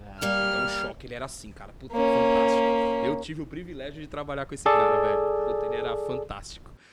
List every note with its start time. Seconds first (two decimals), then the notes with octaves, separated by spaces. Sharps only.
0.21 G3 A#3 G4 F6
1.92 A#3 C#4
4.66 G#4 A4 D5